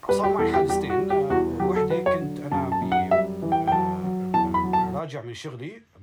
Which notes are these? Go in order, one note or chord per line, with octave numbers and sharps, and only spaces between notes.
G3 B4
G4
E2 A4
G4
G3 G4
F#4
G3
G4
E2 F#4
F#3 G4
A4
F#3 B4
C#5
D3
F#2 A5
A5
F#2
F#5
G3 E5
E3
G5
G5
F#3 A5
F#3
E2 A5
B5
F#3
A5